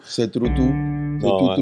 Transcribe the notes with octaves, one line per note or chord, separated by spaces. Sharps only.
B1 D3